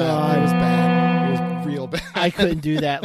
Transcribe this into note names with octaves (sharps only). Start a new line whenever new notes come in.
F3 B3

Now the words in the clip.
God. It was bad. It was real bad. I couldn't do that.